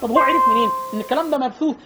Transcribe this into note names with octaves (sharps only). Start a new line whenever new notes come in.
C5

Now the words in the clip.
طب هو عرف منين؟ إن الكلام ده مبثوث.